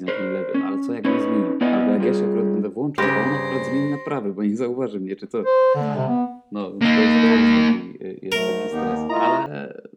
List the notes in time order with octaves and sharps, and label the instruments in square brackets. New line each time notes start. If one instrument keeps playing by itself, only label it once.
[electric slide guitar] A#4 C5
C#4
C#4 D#4 B4 C#5
B3 E4 D5 D#5 F#5 G#5
G3 F4 G#4
[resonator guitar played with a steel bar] G2 C#3 [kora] G4 [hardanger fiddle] C5 [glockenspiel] C6 A#6 D7
[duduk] C5
D3
C3
B3
[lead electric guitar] A#3 D#4
[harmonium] G#2 A3 [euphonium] F#3 [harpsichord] A#4
[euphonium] D#2 [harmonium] B3 D#4 G4
[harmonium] A3 F4 D#5 [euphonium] E4 [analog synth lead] A#5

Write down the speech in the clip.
na ten lewy. No ale co jak nie zmienił? Albo jak ja się akurat będę włączał, a on akurat zmieni na prawy, bo nie zauważy mnie czy coś. No. No, to jest, to jest, taki, jest taki stres. Ale